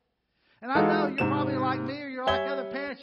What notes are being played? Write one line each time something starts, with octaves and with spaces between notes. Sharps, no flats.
E3 G#3 D#4 F4 F#4 A4
G#2 C3 E7
G3 C#5 E5 G#5 G#6 G7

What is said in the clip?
And I know you're probably like me or you're like other parents.